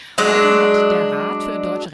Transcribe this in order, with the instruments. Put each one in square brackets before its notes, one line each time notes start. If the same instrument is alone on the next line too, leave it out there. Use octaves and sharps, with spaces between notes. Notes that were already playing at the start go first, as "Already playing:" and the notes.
[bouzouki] F#3 G#3 D4